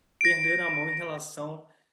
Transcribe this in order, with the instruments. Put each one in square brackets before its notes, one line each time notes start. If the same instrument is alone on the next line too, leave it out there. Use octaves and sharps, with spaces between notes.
[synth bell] A#6 D7